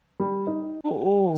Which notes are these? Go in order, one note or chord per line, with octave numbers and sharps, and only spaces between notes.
G3
D#4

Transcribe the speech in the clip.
Oo.